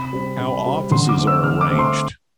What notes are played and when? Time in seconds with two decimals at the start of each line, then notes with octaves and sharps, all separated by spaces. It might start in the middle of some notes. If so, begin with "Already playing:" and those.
Already playing: C3 B5
0.13 G3 C4
0.40 C3
0.66 G3 C4
0.91 D3 C6
1.09 D6
1.18 A3 C4
1.27 E6
1.44 D3 F6
1.61 D6
1.70 A3 C4
1.79 C6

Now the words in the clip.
how offices are arranged